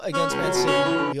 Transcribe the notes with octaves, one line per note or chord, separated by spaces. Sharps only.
C#4
C#2
F#3
B2
C#4
E3
D3